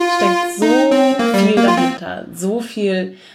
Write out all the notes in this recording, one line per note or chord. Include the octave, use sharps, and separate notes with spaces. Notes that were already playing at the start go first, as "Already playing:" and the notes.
Already playing: F4
D#4
C4
A#3
G3
A#3
F4
C4